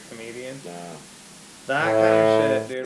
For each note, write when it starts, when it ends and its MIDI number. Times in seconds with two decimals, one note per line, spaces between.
1.80 2.62 45